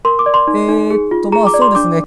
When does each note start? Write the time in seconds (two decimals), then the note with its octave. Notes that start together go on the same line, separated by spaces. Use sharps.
0.05 A#4 C6
0.19 D6
0.26 D5
0.34 C6
0.47 D#4
0.69 D#4
0.91 G#4
1.11 F4
1.32 G#4 A#5
1.47 D6
1.54 D5
1.62 C6
1.75 D4 D6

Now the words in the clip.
えー、っとまあそうですね。